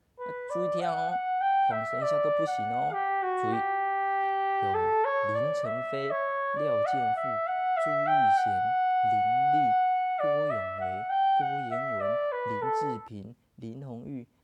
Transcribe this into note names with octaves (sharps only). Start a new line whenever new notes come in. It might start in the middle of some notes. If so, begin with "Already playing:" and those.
B4
D5
F#5
F#5
G5
E5
D5
F#5
G4
F#4
G4
A4
C#5
D5
E5
C#5
D5
F#5
E5
F#5
E5
G5
F#5
D5
E5
F#5
G5
F#5
E5
D5
B4
A4